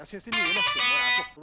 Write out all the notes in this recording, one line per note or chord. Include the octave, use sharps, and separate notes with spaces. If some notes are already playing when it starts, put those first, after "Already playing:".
F4
G4
B4
D5
B3